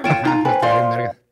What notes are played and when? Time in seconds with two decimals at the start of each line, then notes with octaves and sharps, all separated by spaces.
0.04 F4 C#5 G5 D7 E7
0.25 D#4 F4 A#5
0.45 B4 C5 G5 G#5
0.62 F4 C5 D5 F5